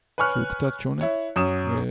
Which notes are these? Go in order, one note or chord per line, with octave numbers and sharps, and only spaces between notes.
B4 C#5 G#5 C#6 F6 F#6
E4 C#5
F#2 C#4 C#5 D#6 E7